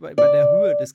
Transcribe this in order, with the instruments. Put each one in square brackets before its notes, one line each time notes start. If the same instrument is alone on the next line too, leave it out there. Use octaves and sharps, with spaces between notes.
[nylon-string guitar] D5